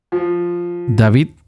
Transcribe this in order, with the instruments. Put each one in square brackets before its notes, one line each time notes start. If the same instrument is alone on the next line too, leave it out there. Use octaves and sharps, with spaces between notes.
[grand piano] F3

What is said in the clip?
David